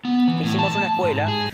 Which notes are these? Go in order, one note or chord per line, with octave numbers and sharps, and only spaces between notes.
B3
E3
A2
A5
G#2
G#4